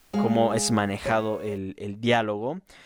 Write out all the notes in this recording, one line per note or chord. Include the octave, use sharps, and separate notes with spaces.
G#3 G#4 F5
B4 C#5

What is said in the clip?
cómo es manejado el, el diálogo